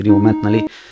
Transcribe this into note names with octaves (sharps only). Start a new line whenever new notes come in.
D#4
D#4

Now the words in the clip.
един момент нали,